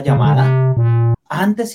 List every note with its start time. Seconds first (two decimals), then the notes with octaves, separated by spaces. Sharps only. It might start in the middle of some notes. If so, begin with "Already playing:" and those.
0.08 C#3
0.17 B2
0.25 D3
0.33 C3
0.77 A#2